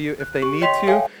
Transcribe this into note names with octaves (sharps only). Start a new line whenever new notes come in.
F#6
G4 C#6
C#5 D#5 G5 C6 B6 F7
A4 C#5 E5 F5 G5 G#5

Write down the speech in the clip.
you if they need to.